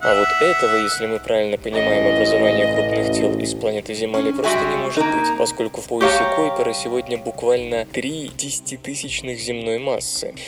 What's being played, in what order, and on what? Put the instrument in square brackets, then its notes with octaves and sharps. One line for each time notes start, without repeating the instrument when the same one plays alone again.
[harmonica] E5 F#5
[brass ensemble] A1 [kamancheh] D#5
[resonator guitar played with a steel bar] C#4
G3 G#3 F#4 E5 G#5
A#3 D#4
[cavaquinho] G4 C#5 F5 A#5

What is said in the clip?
А вот этого, если мы правильно понимаем образование крупных тел из планеты Земали, просто не может быть, поскольку в поясе Койпера сегодня буквально 3 десятитысячных земной массы.